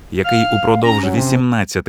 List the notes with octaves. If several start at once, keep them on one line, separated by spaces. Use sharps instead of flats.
F5 F6
C#4 A#5
F#3
C3